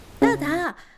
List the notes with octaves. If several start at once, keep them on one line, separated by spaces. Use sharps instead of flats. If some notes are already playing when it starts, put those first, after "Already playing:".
C#3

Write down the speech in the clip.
ただ